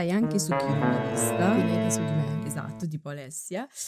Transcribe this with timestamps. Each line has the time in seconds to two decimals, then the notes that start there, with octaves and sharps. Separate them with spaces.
0.21 D#3
0.51 C#3
0.66 A2 A3
0.81 B2
1.12 A#2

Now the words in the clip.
e anche su chi non l'ha vista. Quindi anche su di me. Esatto, tipo Alessia.